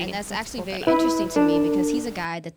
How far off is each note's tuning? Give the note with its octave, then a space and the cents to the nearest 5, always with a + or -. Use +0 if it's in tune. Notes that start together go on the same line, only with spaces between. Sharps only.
E4 -15 B4 +0 E5 -40
D4 +0 A#4 -40